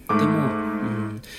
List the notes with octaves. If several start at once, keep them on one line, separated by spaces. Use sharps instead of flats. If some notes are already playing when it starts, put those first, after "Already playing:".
G#2 A3 D6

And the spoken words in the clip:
でも、うん、